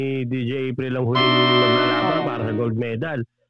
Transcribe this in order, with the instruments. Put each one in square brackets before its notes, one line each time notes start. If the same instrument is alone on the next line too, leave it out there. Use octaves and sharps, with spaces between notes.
[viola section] D4 D#4 F#4 [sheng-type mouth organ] D5 E5 [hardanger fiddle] C6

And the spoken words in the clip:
DJ April ang huling maglalaban Oo. para sa gold medal,